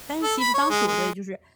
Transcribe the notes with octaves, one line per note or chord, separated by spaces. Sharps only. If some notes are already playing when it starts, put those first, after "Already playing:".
A4
B5
C#5
G#3
G#3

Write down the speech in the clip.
但是其实当时我对就是